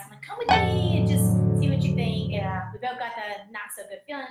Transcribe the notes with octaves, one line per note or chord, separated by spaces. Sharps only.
A1 F2 D3 F#3 A4 F#5 G#5